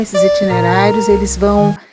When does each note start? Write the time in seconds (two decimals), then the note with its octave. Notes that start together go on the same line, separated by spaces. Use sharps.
0.14 D5
0.50 A#2 A#4
1.10 C2
1.57 D#3 G#5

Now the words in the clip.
esses itinerários eles vão